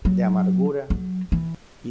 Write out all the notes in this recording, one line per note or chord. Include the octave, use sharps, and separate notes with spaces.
F#3
F#3
E3